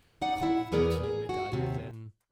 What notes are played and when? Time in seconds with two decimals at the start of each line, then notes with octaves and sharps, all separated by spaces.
0.21 D#4 D5 F#5
0.41 E4 F#5
0.72 E2 E3 B3 G#4 A#4 D5
1.04 G#4
1.29 F#4
1.52 D#2 C3